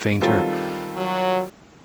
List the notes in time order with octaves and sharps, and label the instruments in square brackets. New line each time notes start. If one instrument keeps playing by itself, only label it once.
[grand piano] D#3 G3 C4 F4 A4 [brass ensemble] F#3
[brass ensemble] F#3